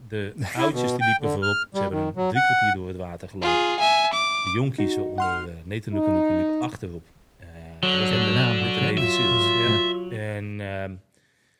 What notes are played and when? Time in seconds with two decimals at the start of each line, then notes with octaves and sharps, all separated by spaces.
0.58 E4
0.73 B2
1.01 G5
1.21 D3
1.43 F6
1.75 G3
1.92 D#3
2.17 F#3
2.36 F#5
3.42 F4 G#4
3.80 E5 G#5
4.13 D6
4.78 D#4 F#4
5.18 F#5 C6 F6
5.93 D#4
7.83 D3 F#3
8.97 F4 E5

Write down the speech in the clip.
De oudjes die liepen voorop. Ze hebben een drie kwartier door het water gelopen. De jonkies onder uh, Nathan Nukunuku liep achterop. Eh, dat was met de naam met de? Navy Seals. Ja. Ja. En ehm,